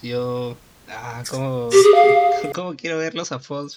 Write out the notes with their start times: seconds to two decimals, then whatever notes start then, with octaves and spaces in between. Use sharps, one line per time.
1.72 G4
1.83 G#4
1.94 F5